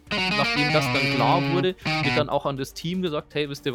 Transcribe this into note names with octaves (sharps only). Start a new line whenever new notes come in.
G#3
F#3
G#3
A#3
B3
D#3
C#3
B2
C#3
D#3
B2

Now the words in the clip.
nachdem das dann klar wurde, wird dann auch an das Team gesagt, hey, wisst ihr